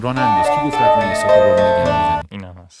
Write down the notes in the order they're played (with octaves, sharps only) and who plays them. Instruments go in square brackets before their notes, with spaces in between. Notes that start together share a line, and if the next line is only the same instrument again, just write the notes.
[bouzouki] D4 [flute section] G5
[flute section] F#5
D#5
[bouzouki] D4 [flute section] F#5
[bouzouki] A4 [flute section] F#5
[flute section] D#5
D5
[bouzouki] A3
[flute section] D#5
[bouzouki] C5
A3
D4